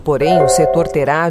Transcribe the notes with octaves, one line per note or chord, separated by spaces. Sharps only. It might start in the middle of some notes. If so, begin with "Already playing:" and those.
G4 C5 C#5 E5 F#5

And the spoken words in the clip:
porém, o setor terá